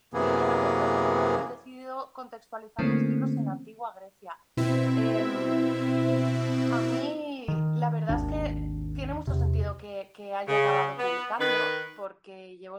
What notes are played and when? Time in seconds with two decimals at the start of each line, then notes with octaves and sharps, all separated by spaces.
0.14 F#2 C3 E3 A#3 B3 G#4
2.79 D3 E3 A3 A#3 C4 C#4
4.57 B2 C4 E4 E5
7.48 D#3
8.09 G#1 D#2 D#3 D4
9.27 E2 C3
10.48 C#3
10.98 B3
11.39 D#3 B4